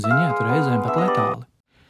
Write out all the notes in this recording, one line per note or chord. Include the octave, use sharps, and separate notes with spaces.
E5
G#3 F5
G#3
B3
B3
D4 E5
D#5
G3 D5
D#5